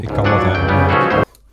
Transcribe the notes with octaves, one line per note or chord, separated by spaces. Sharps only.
C#2 G#2
F2 F#3 D4 D5 F#5 G#5
C#2 G5
C#3 G3 B3
F3 C#4 D#4 F#4 G#4 A4
G#1 D2 B2 F#3 D#4 C5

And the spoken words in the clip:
ik kan dat eigenlijk nooit.